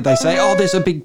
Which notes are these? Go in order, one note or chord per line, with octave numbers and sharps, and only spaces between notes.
E5
C4
C#5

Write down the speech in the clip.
they say, oh, there's a big